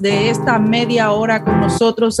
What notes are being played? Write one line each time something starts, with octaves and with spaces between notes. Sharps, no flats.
C3 D#3 G#3
F2 C3 E3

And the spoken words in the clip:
de esta media hora con nosotros.